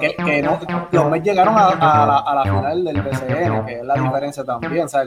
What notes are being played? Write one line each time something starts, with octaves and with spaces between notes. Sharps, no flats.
F3
E3
F3
D3
E3
F3
E3
D3
A2
G2
G2
C3
B2
A2
C3
E3